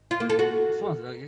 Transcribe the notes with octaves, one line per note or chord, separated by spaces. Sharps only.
F4
A#3
A4
F#4